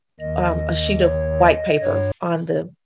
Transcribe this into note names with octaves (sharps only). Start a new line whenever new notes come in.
D#2 D#3 D#5
C#5
D#5
G2 C#5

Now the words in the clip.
um, a sheet of white paper on the